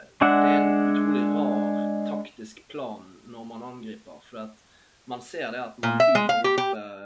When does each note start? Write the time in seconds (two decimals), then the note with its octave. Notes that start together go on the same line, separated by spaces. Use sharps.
0.21 G#3 D4 E5 F#5
5.83 A#2
6.00 E5
6.15 G#3
6.29 F5
6.44 G4
6.58 G4